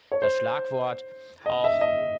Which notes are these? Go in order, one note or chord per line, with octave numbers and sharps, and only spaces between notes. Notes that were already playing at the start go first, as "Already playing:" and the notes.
C#5
C5
D#5
E5
D#5